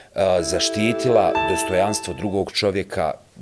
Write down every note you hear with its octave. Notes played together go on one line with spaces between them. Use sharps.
E4 G4 A4
A5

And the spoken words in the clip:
zaštitila dostojanstvo drugog čovjeka,